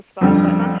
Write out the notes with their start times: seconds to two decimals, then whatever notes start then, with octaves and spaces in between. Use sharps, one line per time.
0.21 F2 D3 G3